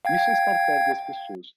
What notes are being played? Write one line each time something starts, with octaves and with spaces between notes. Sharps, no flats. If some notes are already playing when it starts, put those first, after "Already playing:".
F5 G5 G#6